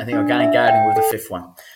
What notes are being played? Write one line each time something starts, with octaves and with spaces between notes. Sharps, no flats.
D4
E5
G5
A4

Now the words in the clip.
I think organic gardening was the fifth one